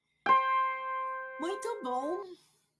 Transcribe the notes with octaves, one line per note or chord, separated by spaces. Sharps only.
C5 G5